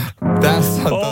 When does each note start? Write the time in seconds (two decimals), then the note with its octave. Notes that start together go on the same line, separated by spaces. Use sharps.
0.22 F2 G#2